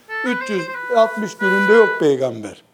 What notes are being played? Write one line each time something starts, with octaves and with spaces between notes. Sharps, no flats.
A4
B4
C5
C5
C5
B4
B4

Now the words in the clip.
360 gününde yok peygamber.